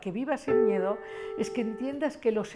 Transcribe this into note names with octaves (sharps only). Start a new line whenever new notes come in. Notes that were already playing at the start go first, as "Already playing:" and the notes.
G4 A4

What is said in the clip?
que vivas sin miedo es que entiendas que los